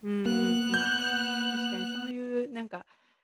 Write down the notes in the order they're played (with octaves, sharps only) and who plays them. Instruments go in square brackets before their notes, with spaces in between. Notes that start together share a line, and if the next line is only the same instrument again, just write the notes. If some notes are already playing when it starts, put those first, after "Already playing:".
[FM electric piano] A#3 [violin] B3 F#6
[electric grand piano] G6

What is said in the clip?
うんうんうん。確かにそういうなんか